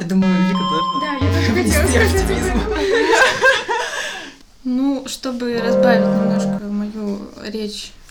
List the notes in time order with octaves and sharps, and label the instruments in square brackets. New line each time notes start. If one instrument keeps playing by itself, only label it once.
[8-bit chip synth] F#3
C6
F#2
D#2
E2
A1
[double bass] D#3 G3 [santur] A#3 C5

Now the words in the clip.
Я думаю, Вика должна Да, я тоже хотела сказать Ну, чтобы разбавить немножко мою речь